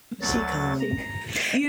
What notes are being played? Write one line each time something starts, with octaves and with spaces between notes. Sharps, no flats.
D2 F#3 A6
A#5